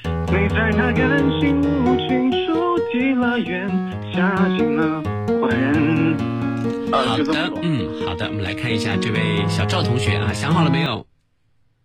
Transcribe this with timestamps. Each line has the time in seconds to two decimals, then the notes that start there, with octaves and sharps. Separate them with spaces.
0.04 E2
0.27 E2
0.50 E2
0.72 G#3
0.96 D#3
1.18 E2
1.41 E2
1.63 D#3
1.86 F#4
2.09 F#4
2.32 F#4
2.54 A#4
2.77 A#4
3.00 B3
3.22 B3
3.46 B3
3.68 F#3
3.92 G#2
4.14 F#3
4.37 F#3
4.59 A#3
4.82 D#4
5.05 G#2
5.28 A#3
5.51 A#2
5.74 A#2
5.96 C#4
6.19 A#2
6.41 C#4
6.64 A#3
6.87 A#3
7.10 C#4
7.32 D#4
7.56 D#4
7.78 A#3
8.01 A#4
8.23 D#4
8.46 D#4
8.70 A#3
8.91 F#3
9.15 E3
9.37 G#2
9.60 G#2
9.83 G#3
10.06 G#2
10.29 G#2
10.51 E3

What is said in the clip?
你在他感情无尽处递了远，嫁进了坏人。啊，好。的嗯，好的，我们来看一下这位小赵同学啊，想好了没有？